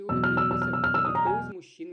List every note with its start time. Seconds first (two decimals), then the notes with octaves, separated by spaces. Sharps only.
0.09 E2 B2 F#3 E6
0.24 F6
0.37 E6
0.51 E6
0.62 F6
0.73 E6
0.84 F6
0.94 E6
1.05 D#6
1.15 A#5
1.26 G#5